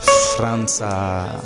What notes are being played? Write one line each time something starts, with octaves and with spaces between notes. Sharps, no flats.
C#5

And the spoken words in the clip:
franca